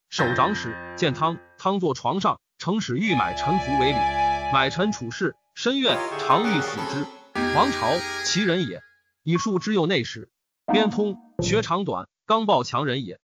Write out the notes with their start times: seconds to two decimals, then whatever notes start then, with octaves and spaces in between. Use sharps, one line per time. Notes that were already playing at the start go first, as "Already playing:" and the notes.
0.18 F2 G6 A6 A#6
3.05 C#2 D5 E5 G#5
5.89 E4 F4 G4 A#4 C#5 D#5 F5
6.11 D3 G#4 E5 G5 C#6
6.30 D#4 D5
6.44 C3 A3 C#4 G4 A#4 G#5 F#6
6.58 A#2 F3 F#3
6.77 F#3 C4 C#4 G#4 A4 B5
7.35 F2 A3 B3 D#4 G4 G#4 A#4 G#5
9.36 C#6
10.68 G#3 A#3 B3 D#4
11.39 A1 A#2 F3 F#3